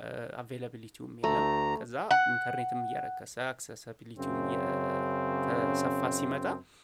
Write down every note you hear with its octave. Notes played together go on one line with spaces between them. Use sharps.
D2 A3 A#5
F#5
F#2 C#3 C4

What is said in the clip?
availability ውም የለም። ከዛ ኢንተርኔትም እየረከሰ accessibility ውም እየተሰፋ ሲመጣ